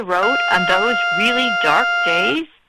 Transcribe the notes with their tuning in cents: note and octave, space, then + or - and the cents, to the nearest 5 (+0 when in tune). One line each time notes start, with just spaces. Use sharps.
F5 +0